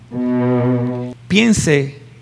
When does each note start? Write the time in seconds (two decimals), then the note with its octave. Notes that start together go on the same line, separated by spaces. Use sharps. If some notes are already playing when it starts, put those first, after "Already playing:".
0.14 B2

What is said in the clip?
Piense